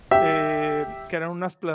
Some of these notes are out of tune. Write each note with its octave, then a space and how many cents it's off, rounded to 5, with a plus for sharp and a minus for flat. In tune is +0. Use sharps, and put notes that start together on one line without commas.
G4 +0 E5 +0